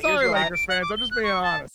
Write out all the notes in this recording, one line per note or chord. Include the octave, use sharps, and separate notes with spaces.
D#7
C7
A#5
D7
F#5
D6
G7
F#6
C#6
A5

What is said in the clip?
Sorry, here's what Lakers I, fans. I'm just being honest.